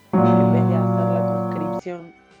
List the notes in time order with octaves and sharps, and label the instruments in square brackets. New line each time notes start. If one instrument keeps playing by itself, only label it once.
[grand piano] A#2 F#3